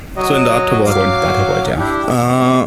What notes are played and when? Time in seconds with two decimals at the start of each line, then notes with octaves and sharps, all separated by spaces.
0.16 F#3 D#5
0.85 F#3 F5 D6
1.79 D4 E4 G4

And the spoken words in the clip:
So in Data Void. so ein Data Void, ja.